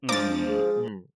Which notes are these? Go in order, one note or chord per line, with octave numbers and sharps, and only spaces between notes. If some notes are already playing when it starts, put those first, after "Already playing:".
F3 G#3 D4 A#5 D6 A6
G#4